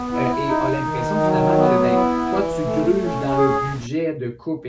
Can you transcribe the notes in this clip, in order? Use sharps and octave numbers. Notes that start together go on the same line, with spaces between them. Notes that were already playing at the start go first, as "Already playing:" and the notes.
Already playing: B3
E4
D#4
D#3
F#3
B3
E4
E3
A3
C#4
G#4